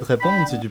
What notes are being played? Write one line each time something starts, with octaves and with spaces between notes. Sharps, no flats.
D4 G5 B5
B3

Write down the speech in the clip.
te répondre, si tu